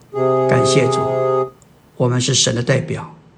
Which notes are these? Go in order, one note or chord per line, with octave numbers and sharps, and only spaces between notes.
C3 G#4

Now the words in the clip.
感谢主，我们是神的代表，